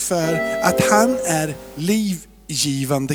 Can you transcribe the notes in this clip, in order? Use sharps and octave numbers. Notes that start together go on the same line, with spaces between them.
G3 A#3 C#4 G4 A#4 E5
G3 A#3 C#4 G4 A#4 C5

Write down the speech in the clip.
för att han är livgivande